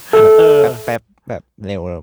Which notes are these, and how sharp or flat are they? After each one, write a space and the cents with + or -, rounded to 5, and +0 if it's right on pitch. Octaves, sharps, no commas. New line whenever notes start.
A4 -15 E5 -10